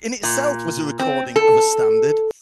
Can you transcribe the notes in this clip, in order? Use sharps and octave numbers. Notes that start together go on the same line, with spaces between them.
A#2
C4
A4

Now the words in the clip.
in itself was a recording of a standard.